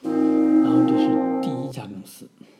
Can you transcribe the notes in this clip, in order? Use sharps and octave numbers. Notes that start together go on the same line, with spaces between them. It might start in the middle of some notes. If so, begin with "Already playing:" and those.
A#2 F3 C4 D#4